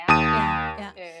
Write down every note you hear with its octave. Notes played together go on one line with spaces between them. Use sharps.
D#2 A5 D#6 D#7